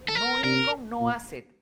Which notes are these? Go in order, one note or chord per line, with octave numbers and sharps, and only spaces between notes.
A4
A#4
C3 A#4
A#2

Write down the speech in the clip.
No income, no asset.